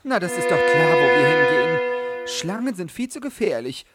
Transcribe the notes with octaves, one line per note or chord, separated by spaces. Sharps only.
B3 F4